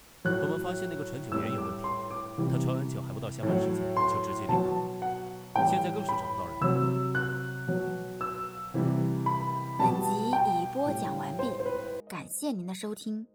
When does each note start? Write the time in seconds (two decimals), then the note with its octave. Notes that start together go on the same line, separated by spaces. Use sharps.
0.25 A2 F#3 F#6
1.32 A2 G3 E6
1.58 D6
1.84 C6
2.11 D6
2.38 C3 E3 G3
3.43 A2
3.48 F#3
3.97 C6
4.49 B2 F#3 A5
5.02 F#5
5.56 A2 E3 G3 G5
6.09 B5
6.61 C3 F#3 E6
7.15 F#6
7.67 B2 F#3
8.21 E6
8.74 C3 E3 G3
9.26 B5
9.79 B2 G3 A5
10.33 G5
10.86 A2 G3
11.39 C5
11.60 C5
11.66 B4